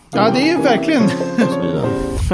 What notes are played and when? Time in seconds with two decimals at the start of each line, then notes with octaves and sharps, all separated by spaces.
0.13 C3 E3 A#3 C#4 F5
0.28 G5
0.42 G#5
0.56 C3 E3 A#3 C#4 G#5
0.67 G5
0.77 E5
0.98 C#3 F3 C4 C#5
1.20 C5
1.41 C#3 F3 C4 C5
1.51 C#5
1.62 C#5
1.73 A#4
1.83 E2 C#3 G3 C5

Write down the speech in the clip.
Ja, det är verkligen... Sweden.